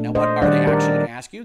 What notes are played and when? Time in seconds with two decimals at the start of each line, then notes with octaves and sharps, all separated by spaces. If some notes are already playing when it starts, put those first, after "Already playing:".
Already playing: A#2 A3 D4
0.15 C5 D#5
0.42 D#3 G3 D4 D5 F#5
0.67 A#4 D5